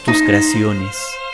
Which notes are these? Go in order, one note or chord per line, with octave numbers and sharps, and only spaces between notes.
D#4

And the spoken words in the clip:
tus creaciones